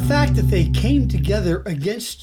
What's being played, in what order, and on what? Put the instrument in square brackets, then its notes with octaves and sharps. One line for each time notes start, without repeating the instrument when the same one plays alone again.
[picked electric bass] C2 B2